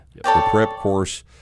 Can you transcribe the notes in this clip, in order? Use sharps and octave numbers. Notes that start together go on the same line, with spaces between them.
A4 C#5 D5 G5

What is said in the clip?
Yep. the prep course